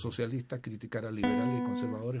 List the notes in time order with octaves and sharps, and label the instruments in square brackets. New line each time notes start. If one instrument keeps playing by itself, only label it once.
[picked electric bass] B3